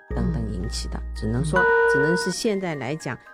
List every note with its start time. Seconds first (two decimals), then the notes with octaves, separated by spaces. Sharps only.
0.11 A#1
1.56 A#4 B5 F#6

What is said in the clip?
等等引起的，只能说只能是现在来讲，